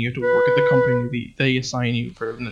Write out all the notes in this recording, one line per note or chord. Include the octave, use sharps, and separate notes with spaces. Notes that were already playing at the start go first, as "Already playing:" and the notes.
B4